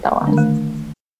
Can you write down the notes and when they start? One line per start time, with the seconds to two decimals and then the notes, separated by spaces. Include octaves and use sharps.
0.22 D3
0.27 D4
0.32 D#3
0.38 A3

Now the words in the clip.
dauern.